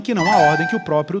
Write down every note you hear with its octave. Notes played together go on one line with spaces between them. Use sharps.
B5
A5
F#5
G5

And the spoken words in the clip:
que não a ordem que o próprio